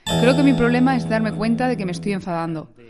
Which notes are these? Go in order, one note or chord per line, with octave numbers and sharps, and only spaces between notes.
E2 D#5 A5